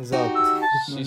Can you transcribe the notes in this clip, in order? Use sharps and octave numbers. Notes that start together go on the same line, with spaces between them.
D#4 F#4 G4
E6
A5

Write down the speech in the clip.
esatto Sì,